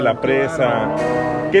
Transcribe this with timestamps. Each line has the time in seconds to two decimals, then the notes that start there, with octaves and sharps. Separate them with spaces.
0.12 C#2 A3 A4
0.61 G2 D3 D#3 A3
0.98 B2 B3 D#5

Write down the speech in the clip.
la presa. No, no, no, no. ¿Qué